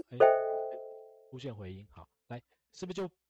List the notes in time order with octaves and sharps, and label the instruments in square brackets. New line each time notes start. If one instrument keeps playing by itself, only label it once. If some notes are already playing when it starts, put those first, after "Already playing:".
[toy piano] A4 C5 D#5 E5 G5 G#5